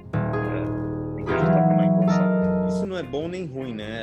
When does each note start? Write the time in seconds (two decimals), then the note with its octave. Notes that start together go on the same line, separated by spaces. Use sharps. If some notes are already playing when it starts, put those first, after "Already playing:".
0.13 D#1
0.33 G#4
1.26 E2 D#4 F4 G4 G#4 B5
1.41 E3 F#3
2.07 A4 A#4 D#5